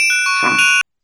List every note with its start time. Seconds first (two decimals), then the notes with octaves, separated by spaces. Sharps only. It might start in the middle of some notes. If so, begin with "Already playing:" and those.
Already playing: D7 E7
0.10 F#6
0.26 C#6
0.42 F#6
0.58 F#6 D#7 F7